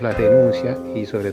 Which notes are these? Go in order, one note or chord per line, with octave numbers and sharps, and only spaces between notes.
F2 C5 D#5